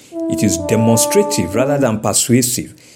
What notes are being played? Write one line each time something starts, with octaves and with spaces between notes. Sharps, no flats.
E4
D4
C#4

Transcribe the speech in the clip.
It is demonstrative rather than persuasive.